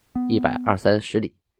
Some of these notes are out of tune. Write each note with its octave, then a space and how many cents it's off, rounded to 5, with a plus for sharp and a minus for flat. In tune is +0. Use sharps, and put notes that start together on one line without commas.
B3 +10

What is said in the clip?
一百二三十里。